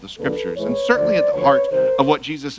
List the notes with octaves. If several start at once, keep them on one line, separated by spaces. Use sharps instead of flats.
D2 C#3 F3 A#3 D4 A4 B4
A2 E3 G#3 B4 C#5
D2 D3 F3 C5 D5
D2 D3 F3 B4 C#5
C3 D#3 G3 A#4 C5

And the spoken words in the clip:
the scriptures, and certainly at the heart of what Jesus